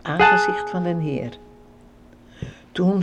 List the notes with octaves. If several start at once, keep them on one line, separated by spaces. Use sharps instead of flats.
G#4 F#5 A5